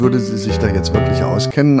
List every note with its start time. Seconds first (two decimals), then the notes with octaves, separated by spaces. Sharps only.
0.03 G3
0.49 E2
0.94 C3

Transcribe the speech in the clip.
würde sich da jetzt wirklich auskennen.